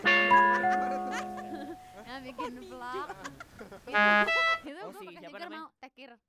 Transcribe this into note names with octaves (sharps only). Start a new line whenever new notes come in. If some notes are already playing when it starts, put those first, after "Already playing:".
G#3 F4 C#5
B5 G#6
F#5
G#3
E5